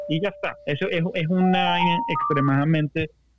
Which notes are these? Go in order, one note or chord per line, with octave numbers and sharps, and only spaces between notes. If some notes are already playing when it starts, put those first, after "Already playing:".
Already playing: D5
F#5
G5
A5
A#5
D#6
D6